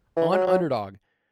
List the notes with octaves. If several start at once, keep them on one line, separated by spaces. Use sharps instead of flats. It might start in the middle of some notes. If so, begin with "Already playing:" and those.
E3
F#3
F#3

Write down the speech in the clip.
on underdog